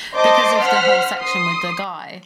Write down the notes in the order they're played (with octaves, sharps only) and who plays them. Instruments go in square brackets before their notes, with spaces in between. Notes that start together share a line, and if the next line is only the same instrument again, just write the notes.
[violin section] C5 D#5 A5 C6 D6 G6
C5 F#5 F6 B6
C6 D#6 C7